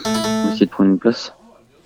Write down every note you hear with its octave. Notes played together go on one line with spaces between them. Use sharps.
A3
E4
A3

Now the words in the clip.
On va essayer de prendre une place.